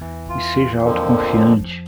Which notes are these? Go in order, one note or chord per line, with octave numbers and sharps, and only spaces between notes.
F4
F2 A#2 D3 F3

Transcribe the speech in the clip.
e seja autoconfiante.